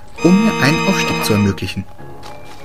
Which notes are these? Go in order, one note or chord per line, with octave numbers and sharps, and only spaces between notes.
E3 A#3 D#6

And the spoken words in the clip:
um mir einen Aufstieg zu ermöglichen.